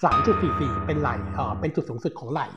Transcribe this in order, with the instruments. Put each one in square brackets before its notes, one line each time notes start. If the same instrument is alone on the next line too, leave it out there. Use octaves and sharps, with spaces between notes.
[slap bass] E2 G2 [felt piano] D#6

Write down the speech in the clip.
3.44 เป็นไหลเออเป็นจุดสูงสุดของไหล